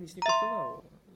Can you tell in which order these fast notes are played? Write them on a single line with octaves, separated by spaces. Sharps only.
A#5 E5 C6